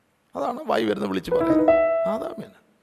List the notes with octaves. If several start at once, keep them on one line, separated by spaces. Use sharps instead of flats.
B4
E4
D#4
B4
E5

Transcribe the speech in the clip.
അതാണ് വായി വരുന്ന വിളിച്ച് പറയുന്നത്. ആദാമേന